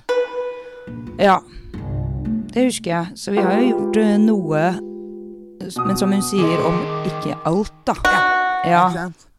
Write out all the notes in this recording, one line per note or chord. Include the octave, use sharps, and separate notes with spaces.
B4
A#1
F4
G1 C2
A3
G#3 F4 G4 B4
B2 D#6
D#3 G#4 D#5 C6 D6
F#4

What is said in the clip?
Ja. Det husker jeg. Så vi har jo gjort eh, noe, men som hun sier, om ikke alt, da. Ja. Ja. Ikke sant?